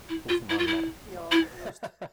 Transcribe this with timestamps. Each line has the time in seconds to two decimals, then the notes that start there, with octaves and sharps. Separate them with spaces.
0.09 E4
0.29 F4
0.49 E4
0.58 F4
0.67 E4
1.31 E4